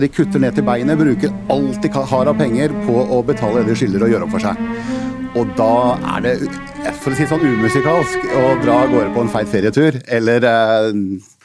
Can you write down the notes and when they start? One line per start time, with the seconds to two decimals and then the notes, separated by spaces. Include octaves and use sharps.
0.19 G3
0.50 G#3
0.81 A#2 F#3 A3
1.12 G3
1.44 G#3
2.05 G#2 F3 A3
2.67 G#3
3.30 A#2 F#3 A3
3.93 G#3
4.24 A3
4.55 A#2 F#3 A#3
4.87 C4
5.18 C4
5.80 F#2 D3 F#3
6.43 C#4
6.74 D4
7.04 F#2 C#3 F3 G4
7.36 F#4
8.29 F#2 C#3 E3 E4
8.60 D4
8.92 G#3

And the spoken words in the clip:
De kutter ned til beinet, bruker alt de har av penger på å betale det de skylder og gjøre opp for seg. Og da er det for å si sånn umusikalsk å dra av gårde på en feit ferietur, eller, eh,